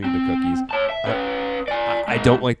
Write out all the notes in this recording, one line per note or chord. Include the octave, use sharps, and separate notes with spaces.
C4
C#5 A5
E5
C#4 B4
D5 G#5
G#3 A#4